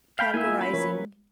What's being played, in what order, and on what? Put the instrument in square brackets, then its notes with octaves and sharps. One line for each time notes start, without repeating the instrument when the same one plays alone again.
[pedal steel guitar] F5 G5 B5
[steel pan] A3 A#3 E4 [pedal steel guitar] E5 G#5
[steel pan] F4
[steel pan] C#4 [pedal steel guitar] B4 B5
[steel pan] F3 A#4 C#5